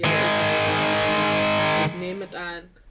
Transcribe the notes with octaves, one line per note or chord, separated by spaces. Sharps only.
D#3 G#3